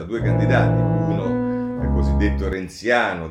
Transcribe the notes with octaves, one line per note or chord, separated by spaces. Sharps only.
A#1 E3
B3
C#2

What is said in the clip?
a due candidati, uno eh, cosiddetto renziano